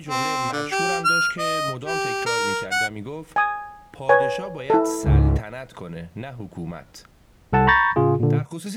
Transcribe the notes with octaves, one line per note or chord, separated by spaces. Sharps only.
C4
D3
G4
F6
D#5
G4
A#4
F#5
G#5 D#6
B4 C#5 G#5
E4 A4
C#2 G#2
C2 A4 F#5 A5
A#5 B5 C#6 G6 A6 A#6
A2 C#3 F4 G#4
A#2 D3